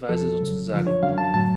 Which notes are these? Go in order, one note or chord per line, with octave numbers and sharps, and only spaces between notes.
F2 F3 A4
F#2 C#3 F#3
F#2 D3 F3
C#5
F#2 D3 F#3 F5
A5
A2 F#3 A5